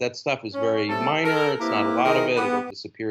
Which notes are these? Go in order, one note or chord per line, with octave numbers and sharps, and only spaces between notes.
C#4
G3 A3 C4 A4
A4 A#4
A#3 C4 E4 G4 A#4 B4
D#3 E4 G#4 A#4 C5 D#5
B3 G4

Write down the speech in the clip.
That stuff is very minor. It's not a lot of it. It'll disappear.